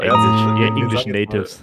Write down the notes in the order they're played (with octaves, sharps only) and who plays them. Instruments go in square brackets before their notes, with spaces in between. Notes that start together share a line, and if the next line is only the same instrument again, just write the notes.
[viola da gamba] A2 [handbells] A#5 D#6